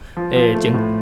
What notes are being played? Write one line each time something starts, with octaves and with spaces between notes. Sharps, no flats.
F3
F3
A3
A2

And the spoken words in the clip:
诶情